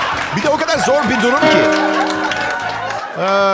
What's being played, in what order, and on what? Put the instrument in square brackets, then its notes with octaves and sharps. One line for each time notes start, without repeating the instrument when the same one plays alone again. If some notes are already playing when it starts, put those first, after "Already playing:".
[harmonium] F#5
[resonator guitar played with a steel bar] G3 D#4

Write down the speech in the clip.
Bir de o kadar zor bir durum ki. Ee,